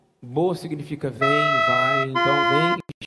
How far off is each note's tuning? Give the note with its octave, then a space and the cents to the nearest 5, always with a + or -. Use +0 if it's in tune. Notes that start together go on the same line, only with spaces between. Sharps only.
E5 +0 E6 -45
F4 -15 C6 -35